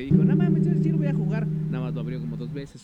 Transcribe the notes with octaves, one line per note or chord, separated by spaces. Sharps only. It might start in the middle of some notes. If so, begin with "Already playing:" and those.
D#3 F#3 G3